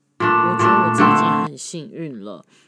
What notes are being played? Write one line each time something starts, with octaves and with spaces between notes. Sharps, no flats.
A#2 A3 D4
A#2 A3 D4
D3 A3 C4